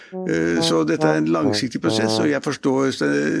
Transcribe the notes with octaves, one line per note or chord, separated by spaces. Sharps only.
F#3
E3
D#3
G#2
A2